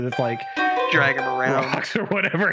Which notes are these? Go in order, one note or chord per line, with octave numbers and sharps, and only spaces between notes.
G5
D#4 F#4
B4 C5
G5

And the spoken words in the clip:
this like drag him around rocks or whatever.